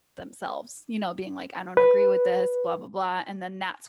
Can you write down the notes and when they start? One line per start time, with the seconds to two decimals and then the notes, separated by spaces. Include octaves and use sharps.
1.77 B4